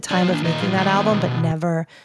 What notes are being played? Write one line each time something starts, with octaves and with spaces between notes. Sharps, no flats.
F3 D4 D5
F3 F4
A#3 D4
A#2 D#3 D#4
A#2 F3 F4
D#3 G#3 D#4
B3
B2
B2